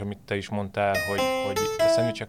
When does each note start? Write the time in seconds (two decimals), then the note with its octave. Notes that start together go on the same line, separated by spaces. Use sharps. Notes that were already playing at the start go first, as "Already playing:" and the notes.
0.95 D#5
1.18 C4
1.56 A4
1.80 E4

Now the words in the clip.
amit te is mondtál, hogy, hogy itt a szendvicsek